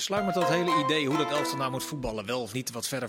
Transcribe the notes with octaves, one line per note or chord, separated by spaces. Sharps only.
F5
A#3 C5
C4 F#5 C6
E4 F4 A4
B3 E4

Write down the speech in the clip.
Sluimert dat hele idee hoe dat elftal nou moet voetballen wel of niet wat verder